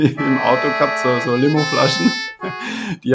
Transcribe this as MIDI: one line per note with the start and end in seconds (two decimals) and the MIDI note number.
0.17 1.24 57
0.17 1.51 68
0.17 1.24 74
0.17 1.24 76
1.55 2.13 60
1.55 2.31 69
2.41 2.64 66
2.41 2.67 68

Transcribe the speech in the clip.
im Auto gehabt, so, so Limo-Flaschen. Die